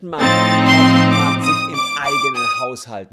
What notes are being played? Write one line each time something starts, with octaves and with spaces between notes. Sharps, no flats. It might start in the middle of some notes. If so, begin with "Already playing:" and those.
A2 F3 C4 D#4 A6
C6
D6
D#6
D6
D6
D#6